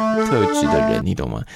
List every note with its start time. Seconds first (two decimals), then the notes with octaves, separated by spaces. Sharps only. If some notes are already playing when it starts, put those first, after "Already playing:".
Already playing: A3
0.17 A4
0.41 D4
0.64 A3